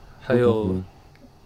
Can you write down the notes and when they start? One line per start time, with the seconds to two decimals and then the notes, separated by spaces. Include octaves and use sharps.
0.31 A#2
0.46 G#2
0.60 F#2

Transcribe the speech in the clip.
还有。